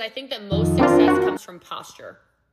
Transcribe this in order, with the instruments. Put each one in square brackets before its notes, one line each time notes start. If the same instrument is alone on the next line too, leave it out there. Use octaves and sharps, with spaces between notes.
[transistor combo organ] F2 D#3
[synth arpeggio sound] C4 D4 F4 [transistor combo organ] A#4
[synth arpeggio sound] F#4